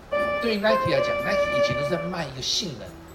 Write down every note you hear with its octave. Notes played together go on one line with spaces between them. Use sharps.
D5
C5
D5